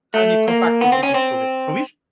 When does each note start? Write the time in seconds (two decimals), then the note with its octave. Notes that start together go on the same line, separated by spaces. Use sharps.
0.14 A3
0.48 A#3
0.81 B3
0.92 C4
1.03 C#4
1.14 C4